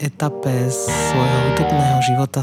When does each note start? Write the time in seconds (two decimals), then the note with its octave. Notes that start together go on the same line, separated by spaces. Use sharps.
0.19 G3 A#3
0.89 D#2 A#4
1.60 F#5